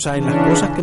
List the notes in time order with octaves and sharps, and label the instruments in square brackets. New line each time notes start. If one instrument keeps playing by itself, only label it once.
[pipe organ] C#3 E3 C#4 D4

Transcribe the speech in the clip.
sea, en las cosas que